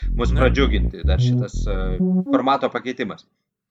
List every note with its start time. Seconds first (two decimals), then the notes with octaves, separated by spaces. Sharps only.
0.02 F1
0.24 A#1
0.58 A#1
1.03 C#2
1.18 B2
1.54 E1
1.76 E1
1.99 F#3
2.26 C#4